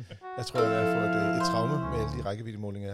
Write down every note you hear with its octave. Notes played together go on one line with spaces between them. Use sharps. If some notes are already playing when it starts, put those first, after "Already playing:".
F#4
F3 C4 E4 A4 F5
C5
D2 C#4